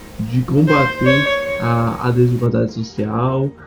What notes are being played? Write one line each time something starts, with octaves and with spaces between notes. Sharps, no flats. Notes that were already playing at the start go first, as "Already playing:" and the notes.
C5
C#5